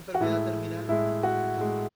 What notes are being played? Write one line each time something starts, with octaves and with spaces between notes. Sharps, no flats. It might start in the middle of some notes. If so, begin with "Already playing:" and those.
F#4
A2 G#3 E4
A2 G#3 E4
F#4
A2 G#3